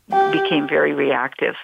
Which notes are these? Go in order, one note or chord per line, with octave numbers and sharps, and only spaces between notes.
G4 G5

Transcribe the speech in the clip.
became very reactive.